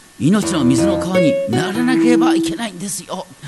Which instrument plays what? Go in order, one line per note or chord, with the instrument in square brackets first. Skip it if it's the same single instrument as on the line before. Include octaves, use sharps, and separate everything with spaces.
[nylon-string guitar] E2
F2
C#5
F#4
E3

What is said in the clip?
命の水の川にならなければいけないんですよ。